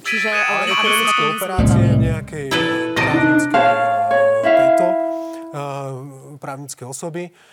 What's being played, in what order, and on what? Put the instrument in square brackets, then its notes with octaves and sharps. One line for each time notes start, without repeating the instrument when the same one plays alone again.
[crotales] E6 G#6 A6 B6 D7 D#7
D#6 F#6 G#6 C#7 D#7 E7
C#6 D6 E6 D7 D#7 F#7
D6 F#6 G#6 C#7 D#7 G7
D#6 F#6 D#7
[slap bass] C2 A2 G3 G#3
[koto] E4 A4 B4
[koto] C3 D#5 A5 [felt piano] A#6 D7
[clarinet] D4 [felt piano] D#4
[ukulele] C5 C#5 F5 A5
C#5
E4 E5 F5